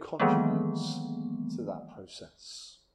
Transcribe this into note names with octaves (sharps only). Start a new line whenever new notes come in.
D#3 E3 F#3 G#3 A#3 B3